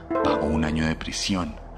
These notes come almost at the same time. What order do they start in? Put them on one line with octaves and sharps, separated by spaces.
E4 C5 A4 D4 B4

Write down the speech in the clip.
pagó un año de prisión,